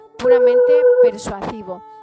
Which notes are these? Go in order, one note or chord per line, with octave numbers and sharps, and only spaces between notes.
B4